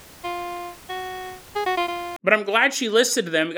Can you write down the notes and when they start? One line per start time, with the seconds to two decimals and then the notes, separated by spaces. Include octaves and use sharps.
0.24 F4
0.89 F#4
1.55 G#4
1.66 F#4
1.77 F4
1.88 F4